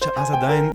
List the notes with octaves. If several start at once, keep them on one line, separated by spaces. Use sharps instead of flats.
C5
G#5
G5
A#4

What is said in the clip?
שאז עדיין